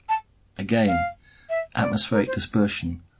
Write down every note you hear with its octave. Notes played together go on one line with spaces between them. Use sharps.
A5
F5
E5
D5
A#4
C5